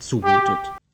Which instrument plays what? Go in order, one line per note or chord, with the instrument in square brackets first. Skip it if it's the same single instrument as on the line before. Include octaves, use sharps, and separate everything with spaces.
[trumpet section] G4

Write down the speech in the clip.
zumutet.